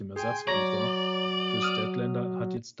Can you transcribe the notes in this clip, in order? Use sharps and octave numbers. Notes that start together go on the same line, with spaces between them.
G#4 G5 G#5 C6
F#3 C#5 D5 A#5 A#6
D#6 F6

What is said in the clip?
dem Ersatzkeeper. Chris Deadlander hat jetzt